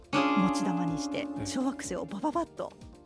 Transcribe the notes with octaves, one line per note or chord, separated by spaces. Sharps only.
C#4 D4 F4 G#4